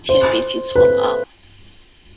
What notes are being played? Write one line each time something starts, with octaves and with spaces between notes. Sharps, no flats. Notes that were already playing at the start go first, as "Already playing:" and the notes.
C5
B4